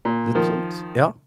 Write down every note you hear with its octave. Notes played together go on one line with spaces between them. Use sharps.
A#2
D#3 F3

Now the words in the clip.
det? Noe sånt. ja.